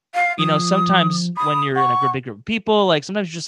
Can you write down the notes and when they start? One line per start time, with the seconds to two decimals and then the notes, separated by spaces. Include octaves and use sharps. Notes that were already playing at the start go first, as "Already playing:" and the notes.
0.14 F5
0.38 F3 D#6
1.37 B5 D#6
1.76 F#5 C#6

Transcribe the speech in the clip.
you know, sometimes when you're in a big group of people, like sometimes you're just